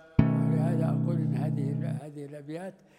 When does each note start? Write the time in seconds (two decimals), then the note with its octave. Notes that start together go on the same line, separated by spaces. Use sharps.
0.19 B2 D#3 A3 C#4